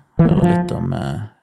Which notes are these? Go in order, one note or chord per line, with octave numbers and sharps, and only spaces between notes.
E3
A#3
F3
F#3
F3